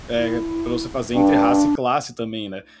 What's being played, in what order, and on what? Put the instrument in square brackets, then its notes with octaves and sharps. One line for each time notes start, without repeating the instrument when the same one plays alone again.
[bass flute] E4
[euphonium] G2 [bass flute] D4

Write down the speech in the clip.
É, para você fazer entre raça e classe também, né?